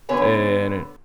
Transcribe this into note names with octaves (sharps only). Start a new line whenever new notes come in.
D3 B3 B4 C#5 G#5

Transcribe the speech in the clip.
Eh,